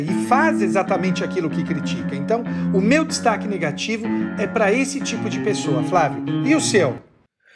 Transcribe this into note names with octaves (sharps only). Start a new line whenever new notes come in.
A2
A2
F#2
F2
F#2
F2
F#2
F2
F#2
F2
F#2
A2
F#2
F#2
F#2
A#2
C3
C#3
D#3
C#3
D#3
C#3
A#2
A#2